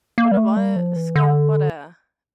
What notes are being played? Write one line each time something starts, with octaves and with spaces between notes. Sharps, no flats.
A#3
G3
A3
G3
F3
E3
D3